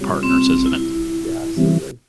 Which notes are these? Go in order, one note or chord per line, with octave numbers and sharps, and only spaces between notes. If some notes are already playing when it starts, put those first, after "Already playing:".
Already playing: C3 G3 C#4 F4
C4
E4
C3 E3 G3 C4